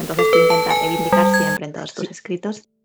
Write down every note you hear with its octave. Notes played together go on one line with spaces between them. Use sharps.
A4
B4
A5
G#5
G3
G#6